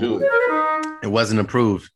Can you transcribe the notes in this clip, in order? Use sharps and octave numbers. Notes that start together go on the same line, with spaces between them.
C#5
A#4
B4
D#4